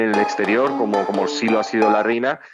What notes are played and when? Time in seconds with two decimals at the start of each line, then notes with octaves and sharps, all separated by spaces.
0.14 G#4
0.44 G3
0.67 C#4
0.94 A4
1.14 D3
1.48 G5
1.82 G#5